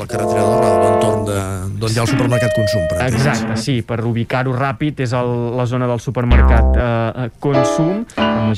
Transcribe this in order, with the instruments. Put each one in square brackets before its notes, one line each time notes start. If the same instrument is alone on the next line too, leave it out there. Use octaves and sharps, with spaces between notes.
[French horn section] A3 F4 B4 D#5
[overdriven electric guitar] C#4 D#4
D#5
A#2 A3
[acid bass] C2
[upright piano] D4 E4 G#4 D5
D2 A2 D4 B5 F#6 F7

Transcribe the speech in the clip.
la carretera de Roda, l'entorn d'on hi ha el supermercat Consum, per entendre's. Exacte, sí, per ubicar-ho ràpid és el, la zona del supermercat eh, Consum, amb la